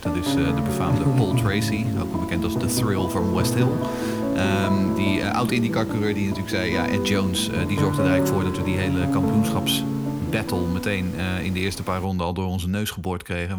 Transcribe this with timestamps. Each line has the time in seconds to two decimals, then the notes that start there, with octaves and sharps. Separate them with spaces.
0.05 D4
0.26 C#3
0.47 A3
0.68 F#3
0.89 D4
1.10 C#3
1.30 E4
1.52 A2
1.72 A3
1.94 F#3
2.14 E4
2.35 A2
2.55 B2
2.77 B2
2.97 E4
3.18 A3
3.39 B2
3.60 B2
3.81 E4
4.02 A2
4.22 C#4
4.44 F#3
4.63 E4
4.85 A2
5.06 D4
5.26 A2
5.47 G3
5.69 E3
5.89 D4
6.10 A2
6.31 E4
6.51 A2
6.72 B3
6.93 G3
7.15 E4
7.35 A2
7.56 D3
7.77 D3
7.98 C#4
8.18 F#3
8.40 D3
8.60 D3
8.82 C#3
9.02 C#3
9.23 A3
9.44 E3
9.64 C#3
9.85 C#3
10.06 D4
10.27 E3
10.47 B3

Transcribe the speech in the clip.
Dat is eh, de befaamde Paul Tracy. Ook wel bekend als de Thrill from West Hill. Ehm, die eh, oud-IndyCar-coureur die natuurlijk zei... Ja, Ed Jones, eh, die zorgde er eigenlijk voor dat we die hele kampioenschaps... Battle meteen eh, in de eerste paar ronden al door onze neus geboord kregen.